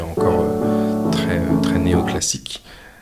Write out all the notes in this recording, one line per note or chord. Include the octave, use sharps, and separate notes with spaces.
A2 F#3 A3 D4 A4
A2 F#3 A3 D4 A4
F#2 C#3 E3 A3
F#2 C#3 E3 A3
A1 F#3